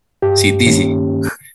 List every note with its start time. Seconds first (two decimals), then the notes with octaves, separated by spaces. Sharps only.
0.22 G2 G4
0.66 D#3 A#3 C#4